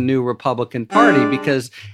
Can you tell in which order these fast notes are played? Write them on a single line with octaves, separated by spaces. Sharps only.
G3 D4 G#3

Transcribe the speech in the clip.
new Republican Party because